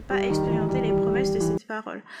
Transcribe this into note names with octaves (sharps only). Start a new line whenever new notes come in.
G3
D#3
D#3
E3
G3
G3
G3
E3